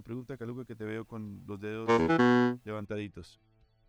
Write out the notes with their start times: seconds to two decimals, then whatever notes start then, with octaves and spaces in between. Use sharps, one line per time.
1.88 A#2
1.98 E2
2.09 E3
2.19 B2